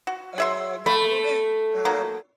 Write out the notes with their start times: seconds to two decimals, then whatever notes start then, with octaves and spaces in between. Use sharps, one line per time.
0.07 F#4
0.38 G#4 E5 C6
0.86 A3 B5
1.85 F#3 A#3 D#4